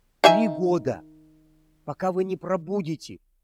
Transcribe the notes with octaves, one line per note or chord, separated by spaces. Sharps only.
D#3 E5 G#5